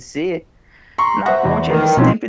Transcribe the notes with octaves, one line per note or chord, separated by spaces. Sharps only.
A#5 C6 C#6
C5 E5 F#5 A#6
E2 E3
D#3 B4 A5 B5
B2 F3 F#3 C4 C#4 D#4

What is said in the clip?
ser, na ponte ele sempre